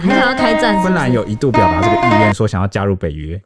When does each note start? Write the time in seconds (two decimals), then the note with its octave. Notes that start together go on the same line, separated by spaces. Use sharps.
0.10 C4
0.39 D#4
1.54 D#4
1.82 F4
2.03 F4
2.11 D#4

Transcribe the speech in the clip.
还想要开战是是？芬兰有一度表达这个意愿，说想要加入北约。